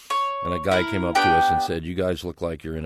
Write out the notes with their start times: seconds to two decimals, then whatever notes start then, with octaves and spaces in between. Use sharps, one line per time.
0.10 C#5
0.71 E4 A#4
1.15 B3 D4 G4 G5